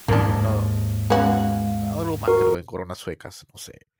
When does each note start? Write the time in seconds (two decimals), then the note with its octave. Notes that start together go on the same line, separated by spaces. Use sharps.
0.08 D#2 G#2 A#3 D4
1.10 G#3 B3 C#4 F#4 F5
2.28 F#4 A#4 C#6